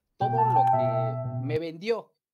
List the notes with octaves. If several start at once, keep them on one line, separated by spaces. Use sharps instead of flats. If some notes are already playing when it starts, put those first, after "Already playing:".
B2 G5
A5
G5
B2 E5
B2